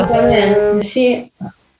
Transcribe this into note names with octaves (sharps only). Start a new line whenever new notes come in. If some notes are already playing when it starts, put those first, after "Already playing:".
Already playing: F3 G#4
G#3
C#3